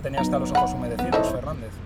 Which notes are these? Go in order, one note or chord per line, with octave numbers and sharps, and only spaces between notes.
F#3 B3 D#4 A#5
F#5 B5
B3 C4
E3 D#4 E4 A4 C5 C#5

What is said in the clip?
tenía hasta los ojos humedecidos, Fernández.